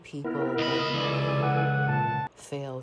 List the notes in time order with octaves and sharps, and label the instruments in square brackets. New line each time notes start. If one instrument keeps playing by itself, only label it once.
[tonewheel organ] B3 E4 A#4
[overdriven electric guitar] C#2 B5 [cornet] D#5
[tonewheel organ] E3 A4 G#5 [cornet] D5
[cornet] F#5
[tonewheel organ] A#2 [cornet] A5